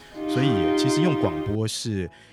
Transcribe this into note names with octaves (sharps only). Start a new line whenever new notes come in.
D#4 F4 G4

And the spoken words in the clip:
所以，其实用广播是